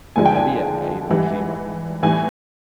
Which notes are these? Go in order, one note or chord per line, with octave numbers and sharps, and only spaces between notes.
D#2 D3 F3 G#3 G#5
G5
G#5
G#2 E3 G3
A2 E3 G3 G#5